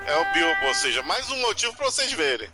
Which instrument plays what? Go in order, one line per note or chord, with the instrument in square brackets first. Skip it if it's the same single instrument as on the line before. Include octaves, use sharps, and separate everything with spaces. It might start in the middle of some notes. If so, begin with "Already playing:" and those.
Already playing: [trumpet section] G4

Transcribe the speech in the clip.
É o Bilbo, ou seja, mais um motivo pra vocês verem.